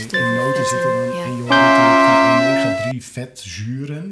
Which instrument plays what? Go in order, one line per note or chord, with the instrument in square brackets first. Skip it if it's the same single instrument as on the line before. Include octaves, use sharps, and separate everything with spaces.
[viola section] C5 [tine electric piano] A6
[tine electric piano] C#4 G6 [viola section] F4 F5 A#5 [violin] E5 [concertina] C6 D6